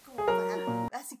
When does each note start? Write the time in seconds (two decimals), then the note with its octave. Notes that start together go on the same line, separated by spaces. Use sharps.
0.18 G#4
0.28 F#3 A#4
0.67 A#2